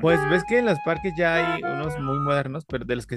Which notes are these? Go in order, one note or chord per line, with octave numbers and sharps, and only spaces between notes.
G4 G#4 G5
G#5
E4 F4 A4 A5
F4 F#5 C6
B4 F#5
D#6 E6